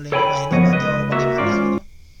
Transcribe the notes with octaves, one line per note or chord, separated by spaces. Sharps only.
A4 C#5 G5 G#5 A#5 B5
F#2 F3 B3 C#5 D#5
C#2 B4 D#5
A#3 F#4 E5
G#2 C#4 F4 D5